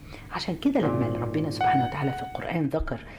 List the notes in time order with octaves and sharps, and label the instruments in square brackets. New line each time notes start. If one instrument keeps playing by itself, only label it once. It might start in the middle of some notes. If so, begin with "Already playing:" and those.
[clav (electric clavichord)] G#1 A#2
[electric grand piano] F#5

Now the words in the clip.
عشان كده لما ربنا سبحانه وتعالى في القرآن ذكر